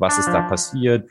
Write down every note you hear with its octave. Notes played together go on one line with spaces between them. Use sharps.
D4
F3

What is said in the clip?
Was ist da passiert?